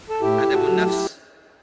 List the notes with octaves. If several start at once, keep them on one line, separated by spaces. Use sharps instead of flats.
A4
A2 E4 G4
F#4 A4
F#3 A3
F#4
E4 G4